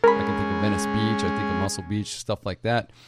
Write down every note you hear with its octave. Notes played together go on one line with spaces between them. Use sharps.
G#3 C#4 G#4 A#4 B5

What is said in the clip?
I can think of Venice Beach, I think of Muscle Beach, stuff like that.